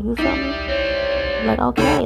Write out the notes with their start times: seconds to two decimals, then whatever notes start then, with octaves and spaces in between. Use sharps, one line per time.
0.18 G3 D#4 E4
0.68 G3 C4 C#5
1.77 D#2 C3 D#3 G3 A4 C#5 B5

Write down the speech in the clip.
You feel me? Like okay